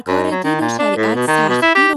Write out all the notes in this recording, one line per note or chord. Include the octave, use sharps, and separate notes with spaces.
F#2
F#3
D#3
A#2
D4
A2
B2
D#3
B2
E4
G4